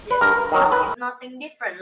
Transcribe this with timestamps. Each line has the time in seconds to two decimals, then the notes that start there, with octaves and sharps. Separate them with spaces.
0.11 B4
0.21 G2 A#4
0.52 D#3 F#3
0.72 B4